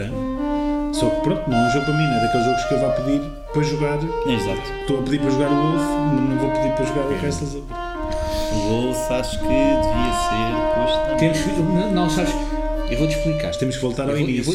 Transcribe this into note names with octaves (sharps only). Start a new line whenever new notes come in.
C4
D4
D#4
F5
F5
D#5
D5
A#4
A4
A#4
G4
G4
C4
D4
F4
D4
D#4
F4
F4
D#4
D#4
D#4
F4
D#4
D#4
D4
D#4
D#4
D4
D#4
D5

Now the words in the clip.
hein? Só que pronto, não é um jogo para mim, não é daqueles jogos que eu vá pedir para jogar. Exato. Estou a pedir para jogar o Wolf, mas não vou pedir para jogar o. Castles of O Wolf acho que devia ser posto na Temos, não, sabes, eu vou-te explicar. Temos que voltar ao início.